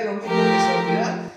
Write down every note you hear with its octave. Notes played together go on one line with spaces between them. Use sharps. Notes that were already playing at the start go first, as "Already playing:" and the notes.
F3 A3 G4 A#4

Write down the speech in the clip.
es lo mismo que santidad,